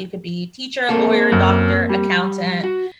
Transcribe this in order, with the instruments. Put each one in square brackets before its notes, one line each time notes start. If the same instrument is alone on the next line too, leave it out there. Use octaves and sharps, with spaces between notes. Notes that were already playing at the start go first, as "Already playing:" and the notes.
[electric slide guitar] A#3 C4 A4
[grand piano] F#2
G3
[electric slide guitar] F#4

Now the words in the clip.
you could be teacher, lawyer, doctor, accountant.